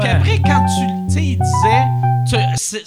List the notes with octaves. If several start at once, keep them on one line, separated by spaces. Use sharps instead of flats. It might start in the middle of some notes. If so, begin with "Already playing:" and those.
Already playing: C3
F#2
F#3 G5
A5
G5
F#3
F#2
B2 F#5
B5
A5
B2 G5
B2 G5
B2 G5